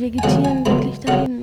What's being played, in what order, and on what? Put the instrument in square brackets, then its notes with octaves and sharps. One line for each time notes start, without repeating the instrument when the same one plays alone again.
[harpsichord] G#5
E2 C#3 F#3 F#5
G#5
C#2 B2 F#3 B5
C#3 F#3 C#4 F#5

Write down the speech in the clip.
vegetieren wirklich dahin